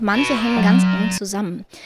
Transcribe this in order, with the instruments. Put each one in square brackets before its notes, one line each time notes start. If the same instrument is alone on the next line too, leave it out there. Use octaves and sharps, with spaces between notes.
[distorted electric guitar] B2
A#2
[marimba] F#3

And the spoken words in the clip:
manche hängen ganz eng zusammen.